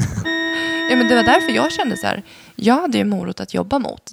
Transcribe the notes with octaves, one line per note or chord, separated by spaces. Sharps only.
E4 A#6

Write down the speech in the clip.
ja, men det var därför jag kände så här. Jag hade ju morot att jobba mot.